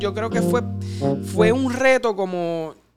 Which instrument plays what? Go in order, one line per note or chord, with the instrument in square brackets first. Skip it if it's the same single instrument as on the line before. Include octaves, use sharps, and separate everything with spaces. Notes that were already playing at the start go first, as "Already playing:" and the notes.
Already playing: [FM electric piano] G2 G3 A#3 F4
[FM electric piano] G2 G3 A#3 F4 [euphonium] F3
[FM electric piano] G2 G3 A#3 F4 [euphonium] C#3
[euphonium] F3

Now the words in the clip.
Yo creo que fue, fue un reto como